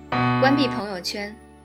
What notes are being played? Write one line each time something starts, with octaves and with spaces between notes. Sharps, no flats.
B2